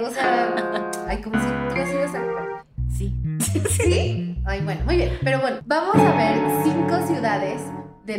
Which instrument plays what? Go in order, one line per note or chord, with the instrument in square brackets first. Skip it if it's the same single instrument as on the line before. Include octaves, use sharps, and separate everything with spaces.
[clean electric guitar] F3 G#3 [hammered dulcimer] F4 F#4 C5
[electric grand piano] C#2 B3 F#6 [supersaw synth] B4
[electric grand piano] F3 C7 D7 [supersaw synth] C#5
[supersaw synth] G4 A#4
[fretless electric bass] B1
D#3
G2
F#2
F2
A2
F3
B1
D#3
B1
C#3
[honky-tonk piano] G#1 D3 F#3 C#4 A4 G#5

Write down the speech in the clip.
O sea, ay, como si tú has ido a... Bueno, sí. ¿Sí? Ay, bueno, muy bien. Pero bueno, vamos a ver cinco ciudades de